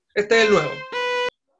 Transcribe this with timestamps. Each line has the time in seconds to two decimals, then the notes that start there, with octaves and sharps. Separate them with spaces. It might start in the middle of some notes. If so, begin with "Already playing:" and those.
0.33 C5
0.93 B4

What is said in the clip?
este es el nuevo.